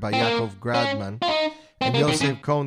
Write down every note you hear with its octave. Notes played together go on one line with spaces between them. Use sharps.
C4
A#3
C#4
F4
D#4
C4
A#3
D#3
C#3